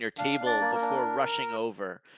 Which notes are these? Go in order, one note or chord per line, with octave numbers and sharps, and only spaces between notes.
D4 F5
D4
D5
A#3
A#4
D4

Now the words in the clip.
your table before rushing over,